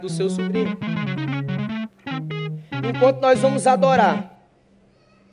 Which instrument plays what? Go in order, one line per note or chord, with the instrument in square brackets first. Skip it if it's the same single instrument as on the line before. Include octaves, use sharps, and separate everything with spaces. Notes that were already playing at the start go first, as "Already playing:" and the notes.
[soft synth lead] E3
F#3
[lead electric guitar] F#4
C4
G#3
G#3
[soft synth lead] E3 [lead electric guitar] A3
[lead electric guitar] G#3
[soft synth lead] C#3 [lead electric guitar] F#3
[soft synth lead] C#3 [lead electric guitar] D#4
[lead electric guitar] C4
C#4
F#3
G#3
A3
C#4
[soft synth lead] D#3 [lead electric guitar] C4
[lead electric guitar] G#4
[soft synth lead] C3 [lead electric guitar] C#4
[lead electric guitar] C4
C#4
[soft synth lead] C#3 [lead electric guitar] G#3
[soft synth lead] G#3
F#3
E3
[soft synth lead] F#3 [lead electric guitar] G#3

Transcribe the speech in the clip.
do seu sobrinho. Enquanto nós vamos adorar